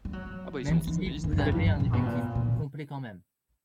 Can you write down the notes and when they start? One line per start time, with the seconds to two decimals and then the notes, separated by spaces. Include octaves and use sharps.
0.05 G3
0.13 F#3
0.68 E3
0.87 D#3
1.06 D3
1.24 G#2
1.33 F#2
1.38 G2
1.52 F#2
1.66 G2
1.80 A#2
1.93 B2
2.06 A#2
2.35 A#2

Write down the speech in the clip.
Ah bah, même si vous avez un effectif plus complet quand même,